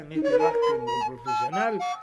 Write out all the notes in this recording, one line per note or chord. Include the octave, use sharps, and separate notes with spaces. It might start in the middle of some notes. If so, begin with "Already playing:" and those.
D#4
C#5
B4
A#4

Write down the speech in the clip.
en este básquetbol profesional,